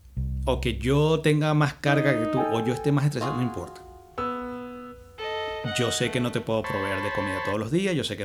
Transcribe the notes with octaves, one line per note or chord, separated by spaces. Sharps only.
C2
D#4
A4 G5 G#5
F4 F#4 G#4
B3 E6
A4 D#5
D#5 F#5
A3
C5 C#5 A5 B5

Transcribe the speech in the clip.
O que yo tenga más carga que tú, o yo esté más estresado, no importa. Yo sé que no te puedo proveer de comida todos los días, yo sé que